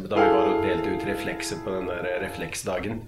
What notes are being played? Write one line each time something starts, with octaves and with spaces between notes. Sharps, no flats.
E4 G#4 A4 F5 G5 G#5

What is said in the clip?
da vi var og delte ut reflekser på den der refleksdagen.